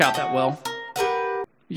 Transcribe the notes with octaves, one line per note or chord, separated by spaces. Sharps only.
A3 G4 G5
F#4 D#5
A#4
G4 A#4 B4 F#5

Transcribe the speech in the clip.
out that well. You